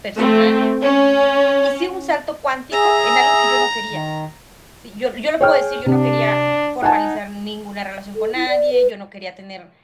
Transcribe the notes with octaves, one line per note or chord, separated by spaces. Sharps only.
A3 C4
C#4 C#5
G#4 E5 A#5
D#3
G#4 C#5 G5 F6
C3 D4
D#4 F#5 G#5 A5
A4
E4
D5
B4